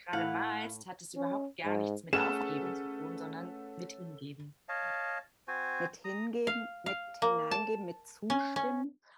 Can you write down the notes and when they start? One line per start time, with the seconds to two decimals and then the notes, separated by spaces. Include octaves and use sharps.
0.13 A2 E4 F5 F#5
1.17 C#4
1.65 G#2
2.13 A3 C#4 G#4 A4 B4 F#5 E7
4.69 C#5 D#5 F5 A5
5.48 C4 F#4 C5 G#5
6.04 A#5 D#6
6.47 F5
6.86 F5
7.22 A#3
7.51 A5
8.30 C#4
8.56 C#4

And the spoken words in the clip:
gerade malst, hat es überhaupt gar nichts mit Aufgeben mhm. zu tun, sondern mit Hingeben. Ja. Mit Hingeben, mit Hineingeben, mit Zustimmen